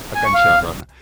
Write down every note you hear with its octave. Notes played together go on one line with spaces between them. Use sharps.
G#5
C#6
F5